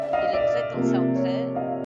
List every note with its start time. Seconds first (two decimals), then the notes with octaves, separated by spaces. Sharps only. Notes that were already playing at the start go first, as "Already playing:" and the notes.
Already playing: C#3 D5 E5
0.13 D#5 F5
0.33 D5 E5
0.74 C3 F3 A#3
1.15 C#5
1.55 D#5 F5